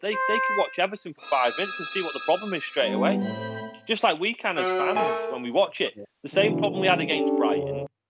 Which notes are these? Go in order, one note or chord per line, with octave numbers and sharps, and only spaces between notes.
C5
D#6 E6 G#6
G3 B3 D#4
A2 C4 B5 G6
F#3
A3 A#4 G#5
B2 D3 E3 F3
G2 C#3 E3 A3
C#4 D4 G4 A4
F2 C#3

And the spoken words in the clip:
They they can watch Everton for five minutes and see what the problem is straight away. Just like we can as fans when we watch it. Yeah. The same problem we had against Brighton,